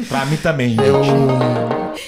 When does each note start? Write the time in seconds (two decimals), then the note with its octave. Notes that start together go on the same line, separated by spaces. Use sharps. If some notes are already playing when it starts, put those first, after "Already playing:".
0.78 G#4
0.94 D#4
1.09 A#3
1.29 D#4
1.41 D#3
1.56 A#3
1.71 D#3